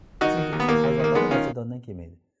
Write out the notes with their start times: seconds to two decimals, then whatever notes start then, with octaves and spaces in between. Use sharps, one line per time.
0.21 D#3 D#4 F#4
0.37 D#3
0.52 D#2
0.60 B3
0.68 D#2 A#3
0.83 D#2
0.99 D#3 A#3
1.15 D#3 G#3 B3
1.31 D#3 C#4 F4